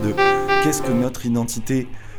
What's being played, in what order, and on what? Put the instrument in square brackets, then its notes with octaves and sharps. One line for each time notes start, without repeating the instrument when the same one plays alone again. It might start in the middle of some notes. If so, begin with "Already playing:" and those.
Already playing: [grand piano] D3 F3 C4
[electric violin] G4
G4
[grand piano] D3 F3 C4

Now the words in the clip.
de qu'est-ce que notre identité,